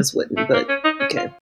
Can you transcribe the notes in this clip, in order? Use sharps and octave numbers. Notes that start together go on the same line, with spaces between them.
A3
A#3
C#4
D#4
C#4
F4